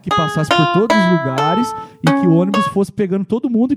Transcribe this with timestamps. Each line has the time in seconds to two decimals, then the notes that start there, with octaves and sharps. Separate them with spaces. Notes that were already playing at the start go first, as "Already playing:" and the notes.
0.11 G#4
0.51 F4
0.90 E4
1.38 A4
2.07 C#4
2.54 C#5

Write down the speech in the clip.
que passasse por todos os lugares e que o ônibus fosse pegando todo mundo e